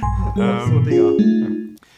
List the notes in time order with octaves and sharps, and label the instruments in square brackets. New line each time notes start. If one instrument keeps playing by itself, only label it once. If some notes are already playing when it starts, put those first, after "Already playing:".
[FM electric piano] A#1 G2 G#5 C6
G3 G#4 A#4
G#2 B2 E3
C#4 F4 G#4
G#3 A3 D#4 F4